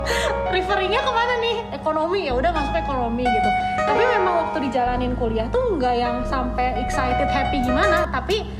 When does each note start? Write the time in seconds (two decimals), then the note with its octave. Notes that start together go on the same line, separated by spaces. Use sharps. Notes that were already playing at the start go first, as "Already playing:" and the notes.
Already playing: C#5 D#5
0.10 A#4
0.28 C#5
0.46 F#5
0.69 D#5
0.92 G#5
2.56 G#5
3.25 F#5
3.43 F#5
3.60 F#5
3.78 D#5
3.87 G#4
3.95 A#4
6.05 D#5
6.76 F#5
6.94 D#5
7.11 F#5
7.28 F#5
7.45 F#5
7.68 D#5
7.83 D#5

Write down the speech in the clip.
Referringnya ke mana nih? Ekonomi ya udah masuk ekonomi gitu. Tapi memang waktu dijalanin kuliah tuh nggak yang sampai excited happy gimana tapi